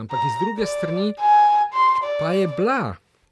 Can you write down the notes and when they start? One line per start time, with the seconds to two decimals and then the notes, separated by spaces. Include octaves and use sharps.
0.11 A#5
0.59 D5
1.20 G#5
1.73 C6
2.03 D5